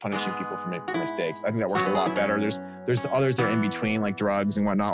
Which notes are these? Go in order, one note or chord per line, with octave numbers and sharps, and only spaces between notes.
G#2 G#3 B3 G#4
F#4
E4
F#2 F#3 B3 F#4
B4
G#4
E4
C#4
C#4
E2 E3 B3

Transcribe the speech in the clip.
punishing people for for mistakes. I think that works a lot better. There's there's the others that are in between, like drugs and whatnot.